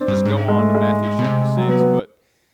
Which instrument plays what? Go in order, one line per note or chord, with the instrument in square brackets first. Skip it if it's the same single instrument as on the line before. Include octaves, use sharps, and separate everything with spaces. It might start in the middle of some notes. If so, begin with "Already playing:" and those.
Already playing: [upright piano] C4 D4
[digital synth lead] G2
G#2
[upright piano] G#3
A3
G#3
[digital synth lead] B2
C3
[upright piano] F#3
B3
B3